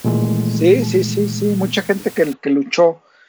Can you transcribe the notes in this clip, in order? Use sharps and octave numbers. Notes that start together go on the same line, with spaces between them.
A#2 D#3 E3 G#3 A3